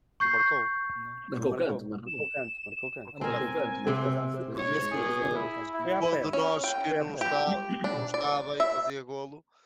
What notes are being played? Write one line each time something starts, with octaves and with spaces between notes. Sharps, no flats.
C#6 G6 C7
E7
C4 A#4 G#5
C3 C4
C#5
G#4
E4
E4
C#4
G5
G4
D4
D5
E5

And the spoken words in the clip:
Não marcou. Não. Marcou o Marcou, canto, marcou marcou. o canto, marcou o canto. Marcou canto. canto. Tens razão, tens razão. Quando nós que não, está, que não estava e fazia golo,